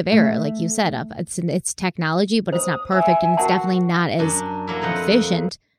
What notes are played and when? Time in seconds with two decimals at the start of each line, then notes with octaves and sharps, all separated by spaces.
0.12 A3
2.53 C5 D#6
2.92 E5 G#5 E6
3.37 F#4 A#4 F#5 A5
4.19 F#2 D4
4.67 F#3 A#3 E4
4.82 F2 C4 D#5 F#5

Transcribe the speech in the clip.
of error, like you said. Of it's it's technology, but it's not perfect, and it's definitely not as efficient